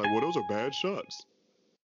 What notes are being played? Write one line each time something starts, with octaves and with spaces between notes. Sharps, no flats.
G#5